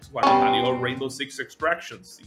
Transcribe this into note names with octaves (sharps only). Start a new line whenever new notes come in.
B2 G3 C4 C#4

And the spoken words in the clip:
cuando salió Rainbow Six Extractions.